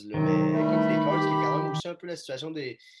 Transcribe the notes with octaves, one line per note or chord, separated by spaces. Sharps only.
C3 D#3 F#3
E3 G3 A3 B5
G4